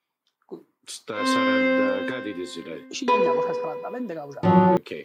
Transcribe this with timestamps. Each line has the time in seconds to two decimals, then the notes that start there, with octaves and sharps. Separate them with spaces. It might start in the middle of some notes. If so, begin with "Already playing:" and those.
1.15 C4 C5
3.08 B4
4.43 F3 F#3